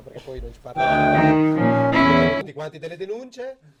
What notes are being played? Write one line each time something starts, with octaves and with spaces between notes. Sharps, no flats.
D2 G5
D#3
A#2 F3 C#4
E2 C#4 E4